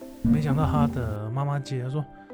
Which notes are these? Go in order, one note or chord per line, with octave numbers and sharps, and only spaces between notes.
C3 A#3
C4
F2
A#3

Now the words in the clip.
没想到他的妈妈接，他说